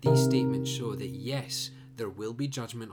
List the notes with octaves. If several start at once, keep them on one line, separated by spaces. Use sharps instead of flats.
C3 D#3 A#4